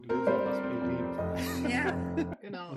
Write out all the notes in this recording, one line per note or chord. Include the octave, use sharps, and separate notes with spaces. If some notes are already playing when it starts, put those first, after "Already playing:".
C4 A#4
G3 C5
C4 D5
C4
F2
C4
F1 D#5
C3
C3
C3
F1